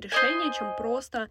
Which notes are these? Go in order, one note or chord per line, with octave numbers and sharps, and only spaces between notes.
C5 D#5 G#5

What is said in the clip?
решение, чем просто